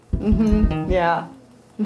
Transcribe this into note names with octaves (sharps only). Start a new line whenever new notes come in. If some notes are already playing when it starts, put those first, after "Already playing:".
E3
E3
E3
E3
D#3
E3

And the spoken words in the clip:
Mm-hmm. Yeah.